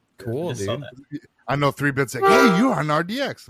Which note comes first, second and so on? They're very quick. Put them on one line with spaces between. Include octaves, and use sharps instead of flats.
G4 A#4 E4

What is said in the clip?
Cool, I dude. I know three bits like, hey, you're on RDX.